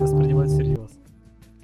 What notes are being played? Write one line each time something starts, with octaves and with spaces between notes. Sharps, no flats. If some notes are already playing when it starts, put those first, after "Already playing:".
Already playing: D2 D3 G4
D3
D3
D2